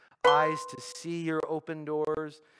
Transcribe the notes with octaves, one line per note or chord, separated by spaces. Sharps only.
B4 C6